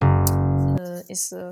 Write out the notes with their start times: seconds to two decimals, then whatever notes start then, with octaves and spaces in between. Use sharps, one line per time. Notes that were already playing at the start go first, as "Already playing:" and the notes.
0.01 F#1